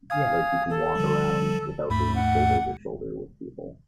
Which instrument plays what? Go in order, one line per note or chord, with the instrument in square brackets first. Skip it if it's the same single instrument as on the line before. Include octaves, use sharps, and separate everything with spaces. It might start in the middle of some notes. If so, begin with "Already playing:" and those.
[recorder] F5 [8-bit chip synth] G#5 D#6 G#6
[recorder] A4
[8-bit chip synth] D3 F3 G3
[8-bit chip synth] D#2 G#2 A3 [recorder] B5
[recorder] F#5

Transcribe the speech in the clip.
yeah. Like you can walk around without being shoulder to shoulder with people.